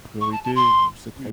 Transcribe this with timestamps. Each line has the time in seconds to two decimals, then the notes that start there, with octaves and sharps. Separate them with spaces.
0.20 C#6
0.32 A5
0.43 A5
0.55 C6